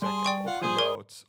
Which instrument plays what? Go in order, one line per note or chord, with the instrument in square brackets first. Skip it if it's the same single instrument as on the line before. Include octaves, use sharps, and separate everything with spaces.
[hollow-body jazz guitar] G3 A5 [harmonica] G#4 C6
[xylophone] D5 G5 C#6
[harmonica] F4 F#5
[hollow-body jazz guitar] G2 A#2 F3 [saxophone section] G#4 [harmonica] C5
[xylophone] A#4 [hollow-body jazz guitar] D5